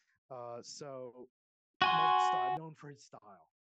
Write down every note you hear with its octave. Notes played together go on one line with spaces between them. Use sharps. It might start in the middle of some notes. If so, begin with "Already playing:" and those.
F#4 G#5 C6